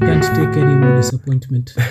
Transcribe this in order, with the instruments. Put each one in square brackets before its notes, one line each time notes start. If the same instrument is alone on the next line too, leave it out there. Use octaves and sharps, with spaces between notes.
[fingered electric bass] A2 A3 [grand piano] F#4
[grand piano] F#4
[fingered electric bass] A2 A3
[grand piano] F#4
F#4
B3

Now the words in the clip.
can't take any more disappointment.